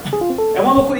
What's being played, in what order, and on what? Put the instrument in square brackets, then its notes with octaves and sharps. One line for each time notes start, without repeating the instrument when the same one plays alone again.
[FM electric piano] G#4
F4
C4
A4